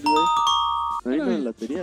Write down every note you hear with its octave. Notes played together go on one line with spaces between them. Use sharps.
A#5
D#6
D#6
D6
C#6